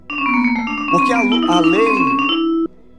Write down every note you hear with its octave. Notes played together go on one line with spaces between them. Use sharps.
D4
C#4
B3
A#3
A#3
A3
D4
D4
C#4
C4
B3
E4
D#4
E4
D4
C#4
C4
C#4
C#4
D4
E4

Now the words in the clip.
porque a, a lei,